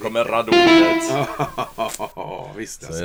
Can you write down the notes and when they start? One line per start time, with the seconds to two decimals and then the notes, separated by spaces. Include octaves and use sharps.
0.52 F4
0.67 E4